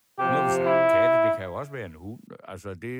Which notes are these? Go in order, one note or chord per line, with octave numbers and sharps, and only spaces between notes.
C3 F3 G4
E4